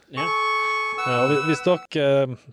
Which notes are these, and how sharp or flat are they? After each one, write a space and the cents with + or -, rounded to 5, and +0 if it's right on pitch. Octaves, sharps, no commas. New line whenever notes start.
A4 -30 G#5 +0 C#6 +0
B4 +0 F#5 +20 E6 -10